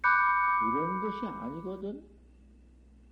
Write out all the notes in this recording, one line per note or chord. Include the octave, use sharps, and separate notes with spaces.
B5 D6 F#6 G6 C#7